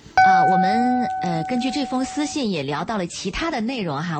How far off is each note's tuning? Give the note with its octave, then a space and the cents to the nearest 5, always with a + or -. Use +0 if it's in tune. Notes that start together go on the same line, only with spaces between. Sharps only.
F#5 +30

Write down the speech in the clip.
啊！我们呃，根据这封私信也聊到了其他的内容哈。